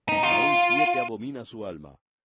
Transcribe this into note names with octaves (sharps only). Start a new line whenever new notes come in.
D#4
F4